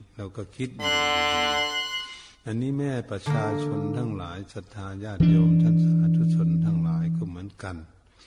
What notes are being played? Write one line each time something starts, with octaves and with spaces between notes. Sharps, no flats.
D3 C6 F#6
D3 A#3
E3 D4